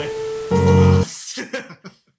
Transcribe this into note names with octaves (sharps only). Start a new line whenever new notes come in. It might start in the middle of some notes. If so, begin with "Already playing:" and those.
Already playing: A4
F#2 C#3 F#3 A3 A#4
A#4